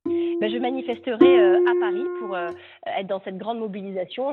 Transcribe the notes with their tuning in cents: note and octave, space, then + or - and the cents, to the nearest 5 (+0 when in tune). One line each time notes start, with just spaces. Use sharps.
F4 -40
F4 +30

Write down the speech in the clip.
Ben, je manifesterai euh, à Paris pour euh, être dans cette grande mobilisation.